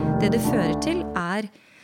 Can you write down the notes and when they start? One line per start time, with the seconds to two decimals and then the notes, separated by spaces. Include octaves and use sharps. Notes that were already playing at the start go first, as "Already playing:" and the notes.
Already playing: F1 D#2 D#3
0.44 D2 D3 A3 D4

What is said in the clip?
Det det fører til, er